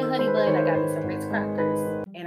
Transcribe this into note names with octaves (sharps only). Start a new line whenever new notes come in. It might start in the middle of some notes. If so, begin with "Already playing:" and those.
Already playing: D#3 C5
G#3 C5
B4
C5
D#3 C#5
C5
B4
G#2 C5
G#1
G#3
D#3 B4
D#3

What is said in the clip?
a honey bun, I got me some Ritz crackers, and